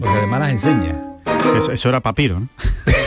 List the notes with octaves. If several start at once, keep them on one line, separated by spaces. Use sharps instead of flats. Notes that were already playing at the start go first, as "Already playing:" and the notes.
G3 B5
C#4 D#4 C#5
D#2 A2 G4 D#5 A#5
D#3 B3 C4 A#4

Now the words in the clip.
Porque además las enseña. Eso, era papiro, ¿no?